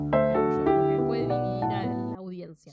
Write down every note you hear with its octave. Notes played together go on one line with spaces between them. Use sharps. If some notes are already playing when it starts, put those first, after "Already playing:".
Already playing: D2
A3 C5 E5
D3 F#4 A4
D2
E4 G4
D2
B3 E4 G4
B1
D5 F#5
F#3
A2 F#5 A5
B3